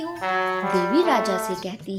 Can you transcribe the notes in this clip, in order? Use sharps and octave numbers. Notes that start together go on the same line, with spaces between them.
F#3
G3
A3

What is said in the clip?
हूँ। देवी राजा से कहती